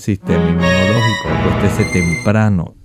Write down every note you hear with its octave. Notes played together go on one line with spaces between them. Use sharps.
F#3 G#3
B1 C#5 D#5 A#5 A#6
B5 A#6
A#1 D#2 G#2 E3 G#3
B2 C7